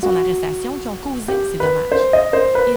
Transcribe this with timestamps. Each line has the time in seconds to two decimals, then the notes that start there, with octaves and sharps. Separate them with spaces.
0.03 F#4
1.28 G4
1.60 B4
1.92 C5
2.13 D#5
2.33 C5
2.55 B4